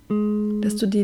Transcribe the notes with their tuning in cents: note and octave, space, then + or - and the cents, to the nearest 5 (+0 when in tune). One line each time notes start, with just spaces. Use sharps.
G#3 +20